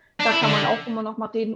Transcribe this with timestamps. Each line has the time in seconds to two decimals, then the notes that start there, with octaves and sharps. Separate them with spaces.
0.20 D4
0.32 E4
0.43 D3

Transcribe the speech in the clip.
Da kann man auch immer noch mal reden.